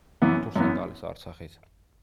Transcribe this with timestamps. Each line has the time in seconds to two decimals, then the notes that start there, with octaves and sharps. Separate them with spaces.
0.22 F#2 E3 B3
0.56 F#2 E3 B3